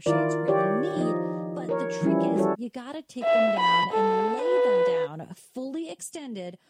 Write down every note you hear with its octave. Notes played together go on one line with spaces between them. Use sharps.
D#3 E4 F4 A#4 D5
G4 C#5 D5
F3 D#4 D#5
A#4 C#5
E3 F3 G3 C#4 E4
G3 F#4 A4 C#5
E5
B5
A4
B4